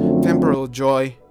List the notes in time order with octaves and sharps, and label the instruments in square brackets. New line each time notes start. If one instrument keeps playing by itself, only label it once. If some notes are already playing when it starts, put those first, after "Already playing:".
Already playing: [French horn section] F#2 D3 F3 A3 C4